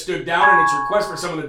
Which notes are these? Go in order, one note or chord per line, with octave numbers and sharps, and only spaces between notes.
G#5 B5 C#6 G#6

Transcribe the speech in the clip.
stood down in its request for some of the